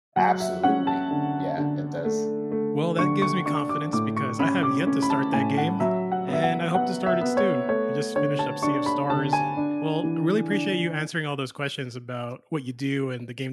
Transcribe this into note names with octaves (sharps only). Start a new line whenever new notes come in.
F#3 F#5
E5
C#4 F#5
A5
D3
D3
A3
A3
D3 C#6
C#6
D4 C#6
D6
A2 D6
C#6
C#4 B5
D6
C#4
B5
A5
A2 G#5
F#5
F#3 E5
F#5
B3 E5
F#5
B3 F#5
E5
B3
C#5
A3 C#5
D3 C#5
A5
D4 C#6
B5
D3 A5
G#5
D4
E3
D4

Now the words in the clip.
Absolutely. Yeah, it does. Well, that gives me confidence because I have yet to start that game and I hope to start it soon. I just finished up Sea of Stars. Well, really appreciate you answering all those questions about what you do and the game